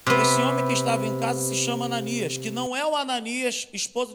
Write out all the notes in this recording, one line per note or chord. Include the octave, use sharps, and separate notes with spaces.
C3 B3